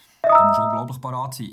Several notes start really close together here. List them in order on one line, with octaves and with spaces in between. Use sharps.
E5 D#5 D#6 A#5 E6